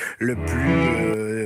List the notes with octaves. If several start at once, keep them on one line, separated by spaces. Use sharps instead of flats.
E2 D3
E3